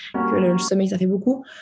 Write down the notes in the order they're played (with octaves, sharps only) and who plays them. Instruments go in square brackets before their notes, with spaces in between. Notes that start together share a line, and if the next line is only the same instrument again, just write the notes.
[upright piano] G3 A#3 C#4 F#4